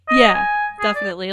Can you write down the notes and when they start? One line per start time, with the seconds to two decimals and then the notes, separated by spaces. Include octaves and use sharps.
0.09 D#5
0.34 G#5
0.80 G#4
0.95 D5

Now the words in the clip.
Yeah, definitely.